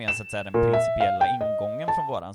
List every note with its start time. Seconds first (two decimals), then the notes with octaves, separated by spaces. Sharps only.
0.08 E7
0.54 A#2
0.73 E5
1.00 F5
1.21 G5
1.41 D#5
1.88 A5